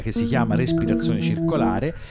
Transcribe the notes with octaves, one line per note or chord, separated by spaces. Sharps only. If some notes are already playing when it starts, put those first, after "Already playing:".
A#3
E3
E3
E4
A#3
E3
E3
E4
A#3